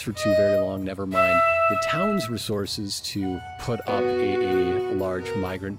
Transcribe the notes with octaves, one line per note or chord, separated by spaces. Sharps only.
D#5
E5
F#5
B3 F#4
A#4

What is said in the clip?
for too very long. Never mind the town's resources to put up a, a large migrant